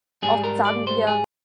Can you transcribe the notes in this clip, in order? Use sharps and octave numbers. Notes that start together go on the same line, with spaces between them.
G#2 G3 D4 G#4
A#4
D5
C5
G#4